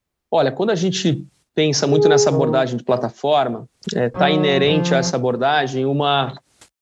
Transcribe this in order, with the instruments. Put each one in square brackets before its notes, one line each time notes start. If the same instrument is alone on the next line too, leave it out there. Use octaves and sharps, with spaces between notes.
[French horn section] G#4
D#3
[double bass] F#3
F3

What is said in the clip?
Olha, quando a gente pensa muito nessa abordagem de plataforma, está é, tá inerente a essa abordagem uma,